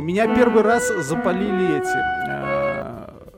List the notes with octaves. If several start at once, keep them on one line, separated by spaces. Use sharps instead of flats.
A3 B3
B4
A#3 B3
F#4
F#5
C#5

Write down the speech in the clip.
Меня первый раз запалили эти. э,